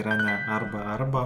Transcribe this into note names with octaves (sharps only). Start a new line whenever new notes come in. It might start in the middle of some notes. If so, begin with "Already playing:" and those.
G6
F#6
B6